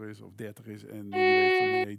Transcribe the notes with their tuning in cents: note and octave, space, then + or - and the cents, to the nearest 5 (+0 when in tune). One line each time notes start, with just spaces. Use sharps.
F#4 +5